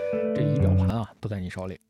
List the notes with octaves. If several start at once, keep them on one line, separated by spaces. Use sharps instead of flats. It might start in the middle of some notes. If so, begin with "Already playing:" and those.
Already playing: B4 D5
A3
D3
F#2